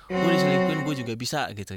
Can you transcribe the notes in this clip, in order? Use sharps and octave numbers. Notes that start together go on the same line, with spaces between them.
F#3 C4 F#4